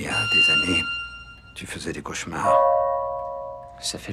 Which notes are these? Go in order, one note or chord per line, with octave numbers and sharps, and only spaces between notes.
F6
C#5 D#5 F5 B5 C#6